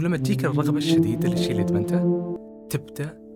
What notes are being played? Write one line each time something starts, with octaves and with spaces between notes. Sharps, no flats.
C3
D3
E3
F3
F3
F3